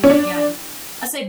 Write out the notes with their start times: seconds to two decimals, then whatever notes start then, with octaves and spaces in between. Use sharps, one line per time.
0.04 C#4
0.10 D4